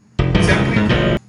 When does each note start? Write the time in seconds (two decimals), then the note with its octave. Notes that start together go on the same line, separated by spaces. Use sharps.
0.19 F1
0.35 E1 G2 E3 F3
0.50 C2 F#2 G#3
0.76 G#2
0.89 D1 A1 B2 F3